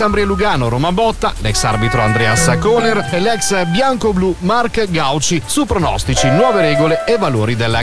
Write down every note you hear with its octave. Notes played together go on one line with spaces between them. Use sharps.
D#6
F#4
E3 B4
D#3 A#3 G5 D7
C5 D5 E5 F#5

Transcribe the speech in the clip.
Ambrie Lugano Roman Botta, l'ex arbitro Andreas Kohler e l'ex bianco-blu Mark Gauci su pronostici, nuove regole e valori del